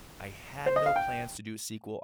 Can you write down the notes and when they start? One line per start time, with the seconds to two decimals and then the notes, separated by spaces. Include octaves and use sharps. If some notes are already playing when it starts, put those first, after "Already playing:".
0.66 C5
0.76 D#5
0.86 F5
0.96 G5